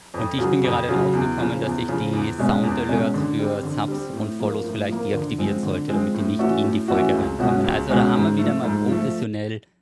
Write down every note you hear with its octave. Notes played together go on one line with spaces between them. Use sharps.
F2
C#3 F#3
F2
C#3 F#3
E2
C#3 F3
E2
C#3 F3
E2
B2 G#3 C#4
E2
B2 G#3 C#4
D3
G3 C4
D3
G3 C4
A2
F3 A#3
A2
F3 A#3
D3
F3 G#3 C4
D3
F3 G#3 C4
A2
E3 A3 C#4 F#4
A2
E3 A3 C#4 F#4
C#2
B2 G#3 C#4 F#4
C#2
B2 G#3 C#4 F#4
G#2
F3 A3
G#2
F3 A3